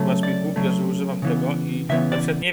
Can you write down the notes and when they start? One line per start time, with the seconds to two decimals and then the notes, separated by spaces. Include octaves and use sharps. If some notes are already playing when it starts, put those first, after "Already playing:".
Already playing: C#3 F#3 A3
0.23 D5
0.56 C#3 F#3 A3
1.22 C#3 E3 B3
1.89 C#3 E3 B3 E5
2.12 D5